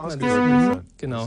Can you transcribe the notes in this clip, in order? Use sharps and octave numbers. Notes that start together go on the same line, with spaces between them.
B3